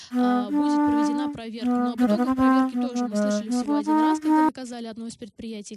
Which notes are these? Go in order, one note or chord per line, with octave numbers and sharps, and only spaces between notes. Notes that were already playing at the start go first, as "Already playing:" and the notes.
B3
D4
B3
B3
G#3
B3
C4
C4
B3
B3
G#3
B3
D4
D#4
D#4